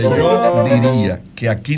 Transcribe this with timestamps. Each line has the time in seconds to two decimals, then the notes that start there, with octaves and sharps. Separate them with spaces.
0.03 C3 C5
0.10 B4
0.16 A#4
0.23 A#3
0.30 A4
0.42 F3 D5
0.56 D5
0.63 D2
0.69 C#5
0.83 C3 C5